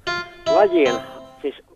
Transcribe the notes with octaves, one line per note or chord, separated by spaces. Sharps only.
F4
E4
C4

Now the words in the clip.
lajien, siis